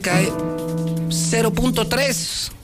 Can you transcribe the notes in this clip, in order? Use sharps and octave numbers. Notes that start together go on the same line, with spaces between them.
E3 A3 B3 D4 D#4